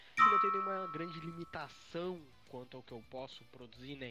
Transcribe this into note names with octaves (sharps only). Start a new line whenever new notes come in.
C6 C#6 D#6 E6 A#6 D7